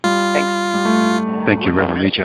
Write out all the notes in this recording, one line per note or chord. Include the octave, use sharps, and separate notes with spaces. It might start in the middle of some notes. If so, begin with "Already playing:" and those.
G3 F4
G3
A3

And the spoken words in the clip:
thanks. Thank you, Reverend Reja.